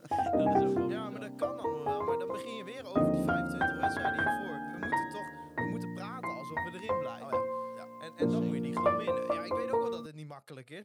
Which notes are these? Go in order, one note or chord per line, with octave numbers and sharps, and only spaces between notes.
G#5
G5
F5
C3 G3 A#3 D4 D#4 D#5
G#5
G4 G5
F4 F5
D5 D6
A#4 A#5
G#4 G#5
C6
A#4 A#5
C5 C6
D#2 D3 F3 C4 D#4 D#5 D#6
F5 F6
G5 G6
G5 G6
G#6
G5 G6
G6
G#5 G#6
G#6
A#5 A#6
A#2 F3 A#3 D4 A#5 A#6
C6 C7
A#5 A#6
C5 C6
C5 C6
A#2 F3 A#3 D4
C6
D5 D6
C5 C6
D5 D6
C5 C6
A#4 A#5